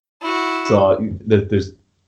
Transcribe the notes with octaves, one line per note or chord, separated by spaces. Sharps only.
E4 F#4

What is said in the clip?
so there's